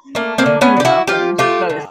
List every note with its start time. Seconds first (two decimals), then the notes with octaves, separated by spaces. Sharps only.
0.15 A3 A#3
0.38 A#3 C4
0.46 D3
0.61 B3 C#4
0.77 D3
0.80 G4
0.85 E4 F#4
1.07 F3 F4 G4
1.38 A3 F4 G4
1.70 D3